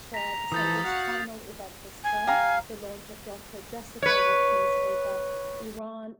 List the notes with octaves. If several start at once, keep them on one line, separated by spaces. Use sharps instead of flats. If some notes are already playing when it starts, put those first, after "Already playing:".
A#5 B6 F7
E3 F3 A4 D#6 G6 A6
F#4 F5 F#5
G#5
G4 F5 A#5
B4 C#5